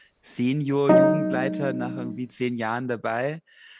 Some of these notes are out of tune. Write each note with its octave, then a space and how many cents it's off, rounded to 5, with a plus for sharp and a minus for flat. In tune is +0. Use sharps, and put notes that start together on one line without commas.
F#3 +10 A3 -45 D#4 +0